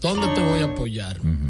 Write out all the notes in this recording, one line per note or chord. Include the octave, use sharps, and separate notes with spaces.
F2 D4 D#4 C#5 D5 A#5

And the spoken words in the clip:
¿Dónde te voy a apoyar?